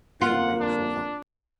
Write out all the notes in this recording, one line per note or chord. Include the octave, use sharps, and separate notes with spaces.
G1 F2 A#3 F4 F#5
D4